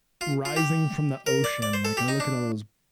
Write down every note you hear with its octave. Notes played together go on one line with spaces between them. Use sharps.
F4
F4
G4
A#4
D5
D5
C5
A4
G4
D#4
D4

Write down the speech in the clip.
rising from the ocean. Like i look at all those